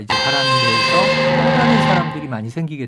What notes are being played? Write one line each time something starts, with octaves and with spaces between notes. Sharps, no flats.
D#2 C5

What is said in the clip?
이제 가라앉는 배에서 떠나는 사람들이 많이 생기게